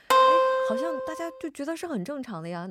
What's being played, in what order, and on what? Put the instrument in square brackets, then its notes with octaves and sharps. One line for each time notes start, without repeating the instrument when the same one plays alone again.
[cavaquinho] C5